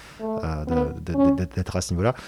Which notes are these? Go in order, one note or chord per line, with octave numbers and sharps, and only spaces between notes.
A3
B3
C#4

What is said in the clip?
d'être à ce niveau-là.